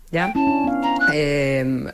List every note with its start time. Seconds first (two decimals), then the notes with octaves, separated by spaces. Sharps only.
0.19 G5
0.35 C#4 E4 A5
0.47 D4
0.64 B3 F5
0.83 A#5
1.00 F#6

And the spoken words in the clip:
¿ya? Em,